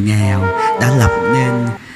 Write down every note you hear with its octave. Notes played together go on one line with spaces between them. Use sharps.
C3
A#4
A4
G3
A#4
A#4
G3
G3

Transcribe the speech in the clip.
nghèo đã lập nên